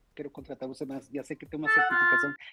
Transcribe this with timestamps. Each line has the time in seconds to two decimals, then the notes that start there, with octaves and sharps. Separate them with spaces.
1.67 A4
1.78 F#5
1.90 F4